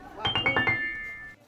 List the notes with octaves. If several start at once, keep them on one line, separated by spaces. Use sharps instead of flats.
G7
F7
C#7
A6
C7